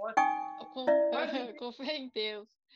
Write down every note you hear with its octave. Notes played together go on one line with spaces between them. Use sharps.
D#4 G5 G#5 C#6 D#6
E4 D5 E5